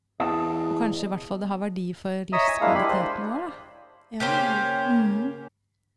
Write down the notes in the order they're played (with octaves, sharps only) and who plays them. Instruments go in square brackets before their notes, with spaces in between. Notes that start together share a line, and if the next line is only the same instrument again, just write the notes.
[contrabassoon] E2 [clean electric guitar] D#5 A5
[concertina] C#5 D#5 E5 A#5 D#6 E6
G#5
G#3 A#3 D4 E4 F5
D4 E4 G4 B5
D4 C5
[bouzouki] C#3 A#3 C#4 [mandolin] G4 C5